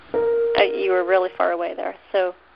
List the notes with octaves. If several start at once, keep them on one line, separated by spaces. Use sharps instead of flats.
A#4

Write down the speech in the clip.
Uh, you were really far away there. So,